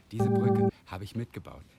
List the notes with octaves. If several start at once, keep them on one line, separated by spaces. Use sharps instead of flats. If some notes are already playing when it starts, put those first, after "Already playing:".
A2 G3 G4